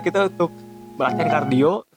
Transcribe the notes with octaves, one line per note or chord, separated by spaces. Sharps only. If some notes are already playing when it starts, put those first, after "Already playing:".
Already playing: A#2 G#3 G#5
A#2 G#3 F#5
F5
F#5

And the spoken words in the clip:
kita untuk latihan kardio